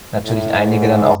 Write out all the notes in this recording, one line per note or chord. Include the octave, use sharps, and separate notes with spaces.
A2
G#2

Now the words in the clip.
natürlich einige dann auch